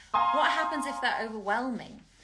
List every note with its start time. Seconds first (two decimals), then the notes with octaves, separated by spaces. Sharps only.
0.14 F5 G#5 A#5 C6 D#6